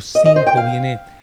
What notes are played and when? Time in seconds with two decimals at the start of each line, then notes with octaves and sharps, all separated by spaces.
0.15 D#5
0.26 D#5
0.36 C5
0.47 G5
0.57 F5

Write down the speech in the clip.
5 viene